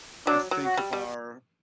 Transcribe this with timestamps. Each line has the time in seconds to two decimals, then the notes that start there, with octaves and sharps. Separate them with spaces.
0.27 F#3 D4
0.51 F#3
0.65 F#4
0.77 G3
0.93 G3